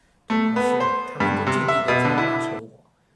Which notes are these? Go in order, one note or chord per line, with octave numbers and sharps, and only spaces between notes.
A3
B3
C5
G2
C3
E5
B2
D3
E4